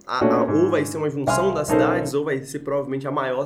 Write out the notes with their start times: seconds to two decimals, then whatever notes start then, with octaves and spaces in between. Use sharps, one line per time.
0.21 A#2 A3 C#4 D4 F#4
0.48 G#2
1.27 C2 F5 G#5 C6 F6
1.68 B1 C#4 D#4 A4 A#4 C5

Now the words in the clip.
A, a, ou vai ser uma junção das cidades, ou vai ser provavelmente a maior